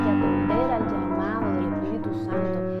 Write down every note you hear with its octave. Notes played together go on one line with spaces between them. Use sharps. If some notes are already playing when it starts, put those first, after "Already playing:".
Already playing: G2 B3
F#1
E4
G2
E4
G2
D#4
A2
F#3